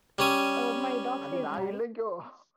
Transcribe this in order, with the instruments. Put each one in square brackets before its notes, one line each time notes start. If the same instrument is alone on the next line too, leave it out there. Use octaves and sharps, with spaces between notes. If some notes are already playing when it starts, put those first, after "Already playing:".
[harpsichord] G3 C#4 D#6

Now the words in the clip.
Uh, my dog அது says நான் hi. இல்லைங்கோ